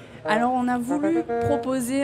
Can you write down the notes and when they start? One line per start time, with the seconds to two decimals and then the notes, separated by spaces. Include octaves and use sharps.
0.25 D#3
0.90 F3
1.03 G3
1.15 A#3
1.29 A#3